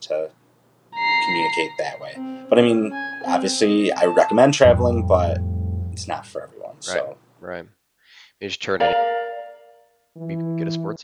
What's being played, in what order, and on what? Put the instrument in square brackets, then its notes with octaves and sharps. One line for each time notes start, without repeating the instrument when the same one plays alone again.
[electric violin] A#5 C7
[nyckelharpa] C4
C#4
G#5
C4
D#5
A5
[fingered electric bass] F2 A2 F3 G3
[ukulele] A#4 D5 F5 A#5
[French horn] E3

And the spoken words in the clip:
to communicate that way. But I mean, obviously, I would recommend traveling, but it's not for everyone. Right, so, right. You just turn it in. We get a sports